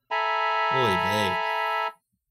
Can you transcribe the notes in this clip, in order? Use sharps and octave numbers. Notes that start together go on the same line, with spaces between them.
A4 E5 G#5 A#5 B5